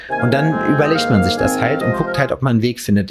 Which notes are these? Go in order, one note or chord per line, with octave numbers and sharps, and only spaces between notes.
C3 D#3 A#3 G#5
F5
G#5
F2 C3 G#3 C4
D#5
G#2 D#3 A#3 F5
G#2 D#3 C4 G#5
F5
C3 F3 G#3 D#5
C5
A#4
G#4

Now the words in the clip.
Und dann überlegt man sich das halt und guckt halt, ob man einen Weg findet.